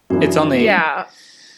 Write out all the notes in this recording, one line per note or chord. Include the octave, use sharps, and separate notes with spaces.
F#2 E3 B3 D4 F#4
F#4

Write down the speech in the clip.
It's only Yeah.